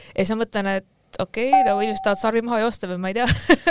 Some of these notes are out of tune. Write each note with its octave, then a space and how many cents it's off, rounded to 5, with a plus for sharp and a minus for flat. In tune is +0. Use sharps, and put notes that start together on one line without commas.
G5 -35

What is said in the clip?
siis ma mõtlen, et okei okay,, nagu inimesed tahavad sarvi maha joosta või ma ei tea,